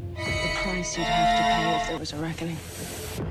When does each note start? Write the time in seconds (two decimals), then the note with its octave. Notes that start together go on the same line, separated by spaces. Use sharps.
0.16 E4 D#5 B5 B6 C#7
0.97 A3 F5 B5 A#6